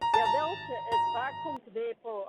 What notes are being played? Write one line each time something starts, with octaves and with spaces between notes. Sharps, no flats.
A#5
A5
A#5
A#5